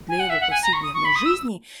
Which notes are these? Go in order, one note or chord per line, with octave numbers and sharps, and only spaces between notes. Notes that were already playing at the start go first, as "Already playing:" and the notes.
G#5
F#5
E5
F#5
G#5
A#5
C#6
D#6
C#6
B5
D#6
E6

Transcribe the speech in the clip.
для его повседневной жизни,